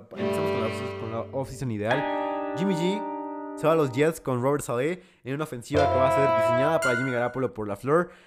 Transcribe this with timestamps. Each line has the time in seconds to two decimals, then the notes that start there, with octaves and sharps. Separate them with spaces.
0.15 G2 G3 A3
1.91 D4 D#4 G4 G#5
5.74 F#2 E4 C5 F5
6.82 F6 F#6 C7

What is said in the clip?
empezamos la, con la off-season ideal. Jimmy G se va a los Jets con Robert Saleh en una ofensiva que va a ser diseñada para Jimmy Garapolo por la flor